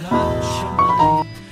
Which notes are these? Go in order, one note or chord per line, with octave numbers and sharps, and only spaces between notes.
E2 B2 B5
C#6
B5
D#3 A#5